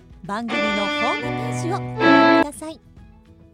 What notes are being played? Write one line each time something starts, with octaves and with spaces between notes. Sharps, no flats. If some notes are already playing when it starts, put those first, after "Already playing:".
D4
B2
C4 C#4 E4 A4